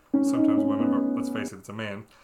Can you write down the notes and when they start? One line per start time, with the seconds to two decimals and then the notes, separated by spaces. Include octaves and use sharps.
0.14 C#4
0.36 D#4
0.57 C#4
0.80 B3